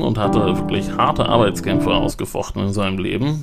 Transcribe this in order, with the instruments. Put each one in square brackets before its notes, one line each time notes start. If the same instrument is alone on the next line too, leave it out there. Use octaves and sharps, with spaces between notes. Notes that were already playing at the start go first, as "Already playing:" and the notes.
[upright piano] E2 D3 G3 G4
E3
F2
E4
D3 D4
D4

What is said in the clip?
und hatte wirklich harte Arbeitskämpfe ausgefochten in seinem Leben.